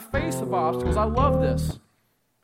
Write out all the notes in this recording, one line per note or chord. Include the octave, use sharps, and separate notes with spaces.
F2 C3
B2
D2
D#1 C4